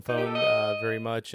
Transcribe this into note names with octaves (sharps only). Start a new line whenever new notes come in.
D#4
G4
A4
D#5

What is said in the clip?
phone uh, very much,